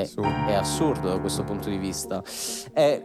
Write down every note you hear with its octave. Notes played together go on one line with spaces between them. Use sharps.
D2 G5 A#5 D7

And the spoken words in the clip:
assurdo. è, assurdo. da questo punto di vista e